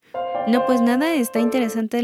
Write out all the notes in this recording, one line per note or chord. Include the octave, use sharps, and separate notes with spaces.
C5 F5
D5 G5
C5 F5
A4 D5